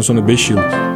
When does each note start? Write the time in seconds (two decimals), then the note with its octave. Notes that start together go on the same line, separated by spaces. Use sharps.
0.10 D3 F3
0.25 E2
0.41 D3 F3
0.56 C3 D5
0.72 F3 A3 C4 C5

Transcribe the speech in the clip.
sonra 5 yıl